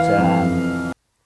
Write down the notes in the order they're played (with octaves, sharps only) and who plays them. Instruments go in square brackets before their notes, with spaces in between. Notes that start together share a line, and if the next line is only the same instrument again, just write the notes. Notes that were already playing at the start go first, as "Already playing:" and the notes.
Already playing: [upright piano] E3 F5
F2